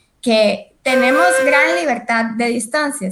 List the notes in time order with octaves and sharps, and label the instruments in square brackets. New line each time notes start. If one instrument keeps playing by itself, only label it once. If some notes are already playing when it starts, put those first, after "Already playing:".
[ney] C5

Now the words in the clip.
Que tenemos gran libertad de distancia.